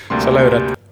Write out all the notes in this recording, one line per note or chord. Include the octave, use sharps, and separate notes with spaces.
D2 C3 G3 A#3 C6
G6